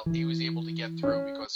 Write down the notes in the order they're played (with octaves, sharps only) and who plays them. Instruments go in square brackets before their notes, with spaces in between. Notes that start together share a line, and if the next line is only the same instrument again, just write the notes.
[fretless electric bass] E3
[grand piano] C#4